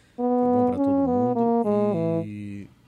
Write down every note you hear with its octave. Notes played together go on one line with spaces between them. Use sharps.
B3
C#4
B3
A#3
G#3
E3